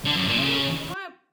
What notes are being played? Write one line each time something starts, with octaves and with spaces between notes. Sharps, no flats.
D3
F#2
A#2
C#3